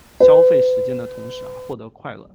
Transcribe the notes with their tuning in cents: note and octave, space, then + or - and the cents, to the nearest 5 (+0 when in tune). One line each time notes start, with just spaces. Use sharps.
B4 +45